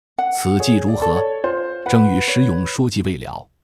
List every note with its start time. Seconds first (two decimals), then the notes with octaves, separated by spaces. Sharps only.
0.18 F#5
0.59 G#4 C#5
0.88 D5
1.02 A4
1.16 C#5
1.44 F4 C5
1.86 B4 F#5
2.28 C#5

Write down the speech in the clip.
此计如何？正与石勇说计未了，